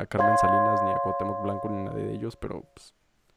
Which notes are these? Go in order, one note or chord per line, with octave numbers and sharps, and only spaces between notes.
C#5 F5 C6 G#6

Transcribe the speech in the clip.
a Carmen Salinas ni a Cuauhtémoc Blanco ni nadie de ellos, pero pues,